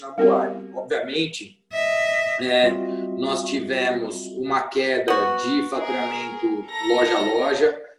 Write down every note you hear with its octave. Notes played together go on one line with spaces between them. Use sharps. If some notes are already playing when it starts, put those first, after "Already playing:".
G3 B3 C4 F#4 G4 A#4
D#5 E5
G3 C4 F4 F#4 D#5 E5
B3 F#4
G#4 A#4
A4 A#5 A#6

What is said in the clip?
na Boali. Obviamente, é, nós tivemos uma queda de faturamento loja a loja,